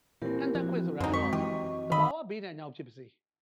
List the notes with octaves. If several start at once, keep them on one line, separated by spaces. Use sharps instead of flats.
A#2 E3 C4 G4 A#4
F3 F#4
F#2 F#3 G#3 C4 D#4 G#5
G#3 C#6
E3 G4 D#5 C#6
D#3 D#5 F5 B5 E6